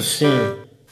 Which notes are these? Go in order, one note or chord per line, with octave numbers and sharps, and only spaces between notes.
G3